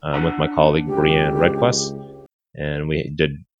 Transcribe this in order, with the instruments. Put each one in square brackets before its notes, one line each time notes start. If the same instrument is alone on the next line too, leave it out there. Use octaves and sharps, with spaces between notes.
[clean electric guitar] D4 F#5 A#5
[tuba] C#2 [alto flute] G4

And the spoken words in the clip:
um, with my colleague Brianne Redquest. And we did,